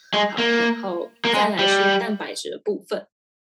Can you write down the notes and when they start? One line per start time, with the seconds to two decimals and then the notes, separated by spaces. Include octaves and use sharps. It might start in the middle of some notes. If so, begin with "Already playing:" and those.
0.14 G#3
0.38 A#3
1.25 A#3
1.34 G#3
1.59 G3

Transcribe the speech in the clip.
好，然后再来是蛋白质的部分。